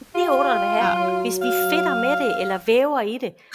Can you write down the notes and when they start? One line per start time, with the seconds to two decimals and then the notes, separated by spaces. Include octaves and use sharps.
0.15 F4 G4
0.90 F#3
1.42 F5